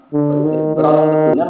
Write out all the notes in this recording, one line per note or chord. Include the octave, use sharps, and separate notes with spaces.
D3
D#3
D#3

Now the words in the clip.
ojek. Ora wong kedonyan